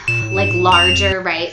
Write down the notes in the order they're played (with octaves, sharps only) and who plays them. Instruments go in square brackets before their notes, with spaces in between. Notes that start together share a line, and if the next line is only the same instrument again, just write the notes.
[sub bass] A#2 [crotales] E7
[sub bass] A2
G2
A2
[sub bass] F2 [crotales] F7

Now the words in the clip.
like larger, right?